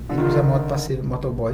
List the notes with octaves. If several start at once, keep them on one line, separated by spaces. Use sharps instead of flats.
D3
D#3 F4